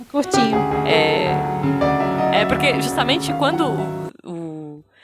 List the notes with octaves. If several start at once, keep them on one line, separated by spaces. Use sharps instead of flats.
F#4
C#3 G4
D2 G#4
D2 G#4
F#3 A4
F#3 A4
D2
F#3
C#3
D2 D5
F#3 E5
F#3 D#5
F#3 E5
D2
C#3
D2
C#3
D#3 F5
F#3
F#5
D#3
E5
F#3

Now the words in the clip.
É curtinho. É... É porque justamente quando o, o,